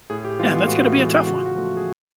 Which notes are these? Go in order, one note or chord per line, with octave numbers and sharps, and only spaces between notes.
A2 G#4
G4
E3 G#3 B3 F4
F4
A2 F#4
E3 G#3 B3
C#3 F#4
F4
F#4
F3 A3
G#4